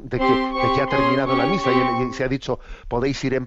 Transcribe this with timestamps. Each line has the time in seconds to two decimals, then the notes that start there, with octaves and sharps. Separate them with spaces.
0.19 C4 G4 C6
0.54 C4 G4 C#6
0.91 C#4 G#4 C6
1.27 C#4 G4 C#6
1.63 C4 G4 C#6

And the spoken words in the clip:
De que, de que ha terminado la misa y, se ha dicho, podéis ir en